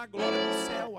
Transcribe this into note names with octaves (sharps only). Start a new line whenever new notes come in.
A2 F3 F#3 C#4 E4 D5